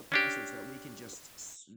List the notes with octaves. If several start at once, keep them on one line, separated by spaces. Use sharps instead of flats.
C#4 D4 G4